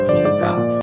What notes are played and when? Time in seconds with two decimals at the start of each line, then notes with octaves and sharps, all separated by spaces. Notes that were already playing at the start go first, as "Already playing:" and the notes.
Already playing: G2 C5
0.09 D3 F3 D5
0.25 G#2 D5
0.41 F3
0.57 A#2